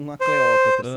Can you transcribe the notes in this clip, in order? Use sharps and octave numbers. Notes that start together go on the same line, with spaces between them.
C5